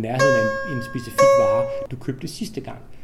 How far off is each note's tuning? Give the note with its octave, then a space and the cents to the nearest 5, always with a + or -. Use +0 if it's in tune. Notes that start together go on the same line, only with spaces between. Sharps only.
C#5 -40
C#5 -10